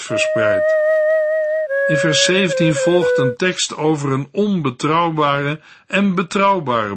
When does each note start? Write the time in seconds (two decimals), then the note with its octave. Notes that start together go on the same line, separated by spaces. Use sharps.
0.10 D#5
1.68 C#5
2.48 C#5
2.53 C5
2.75 C#5
2.79 C5
3.00 B4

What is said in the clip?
verspreidt. In vers 17 volgt een tekst over een onbetrouwbare en betrouwbare